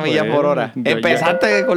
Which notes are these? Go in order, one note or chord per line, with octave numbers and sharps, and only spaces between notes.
F5
C5
C5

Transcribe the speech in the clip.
millas por hora. ya- ya- Empezaste con